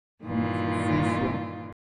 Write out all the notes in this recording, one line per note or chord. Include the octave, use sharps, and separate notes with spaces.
G2 A#2 D#3 E3 F4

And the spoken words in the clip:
como ejercicio